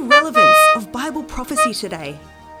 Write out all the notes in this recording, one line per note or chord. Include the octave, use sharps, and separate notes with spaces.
D5
D#5
D#5